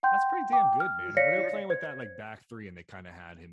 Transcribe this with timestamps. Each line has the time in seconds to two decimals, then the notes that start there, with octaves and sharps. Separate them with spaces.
0.03 F#5 G5 C6 G6
0.52 G5 D6
0.80 F6
1.17 C#5 D5 F5 A#6 B6 C#7
1.70 C5 G#6